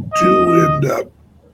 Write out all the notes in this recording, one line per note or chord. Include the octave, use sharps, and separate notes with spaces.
D#5
D#5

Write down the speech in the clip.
do end up